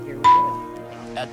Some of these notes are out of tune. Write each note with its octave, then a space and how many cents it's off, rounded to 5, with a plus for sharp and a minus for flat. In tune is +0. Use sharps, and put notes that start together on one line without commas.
B5 +5